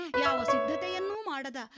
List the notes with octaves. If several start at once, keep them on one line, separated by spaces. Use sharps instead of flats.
B4 B5
E5 E6
E5 E6
C#5 C#6